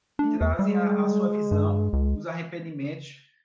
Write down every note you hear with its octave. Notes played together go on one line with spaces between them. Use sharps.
A3 D4
E2
G3 G#3
G2
C#2